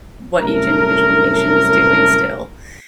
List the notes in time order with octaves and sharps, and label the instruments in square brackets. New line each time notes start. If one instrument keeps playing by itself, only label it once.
[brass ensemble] C2 F#2 A2 A3 A4 A#4